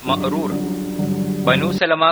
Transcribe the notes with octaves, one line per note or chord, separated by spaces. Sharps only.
G1 G2 D3 F#3
G1 G2 D3 F#3
G1 G2 D3 F#3
G1 G2 D3 F#3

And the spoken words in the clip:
Marur Banu Salama